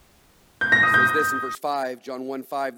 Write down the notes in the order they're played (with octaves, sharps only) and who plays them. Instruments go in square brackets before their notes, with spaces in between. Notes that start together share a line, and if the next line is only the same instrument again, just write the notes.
[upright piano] G6
A#6
D#6
G6